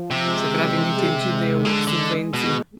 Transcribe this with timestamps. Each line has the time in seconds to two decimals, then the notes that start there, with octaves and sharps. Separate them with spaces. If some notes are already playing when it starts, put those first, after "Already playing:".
Already playing: F3
0.11 C3
0.28 G#3
1.64 D3 G#3
1.87 D3
2.34 B2